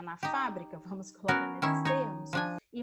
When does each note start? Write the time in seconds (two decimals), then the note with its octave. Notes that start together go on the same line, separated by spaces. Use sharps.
0.23 D#4 G4
1.28 B3 C#4 F#4 A#4
1.62 D#3 C#4 E4
1.85 D#4 C#5
2.33 F3 D4 G#5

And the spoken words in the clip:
na fábrica, vamos colocar nesses termos, e